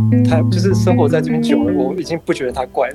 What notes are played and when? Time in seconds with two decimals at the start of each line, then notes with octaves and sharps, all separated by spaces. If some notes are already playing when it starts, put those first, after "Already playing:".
Already playing: A2
0.12 B3
0.32 A2
0.52 F#3
0.71 A2
0.90 B3
1.10 D#3
1.29 A#3
1.49 D4
1.68 F#3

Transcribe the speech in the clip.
他就是生活在这边久了，我已经不觉得它怪。